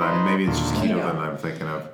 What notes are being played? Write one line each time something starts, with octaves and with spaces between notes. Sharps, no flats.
D#4 B4 C5
D#2 A#2 D3